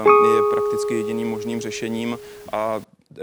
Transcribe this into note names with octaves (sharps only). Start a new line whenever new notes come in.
G#4 C#6 D#6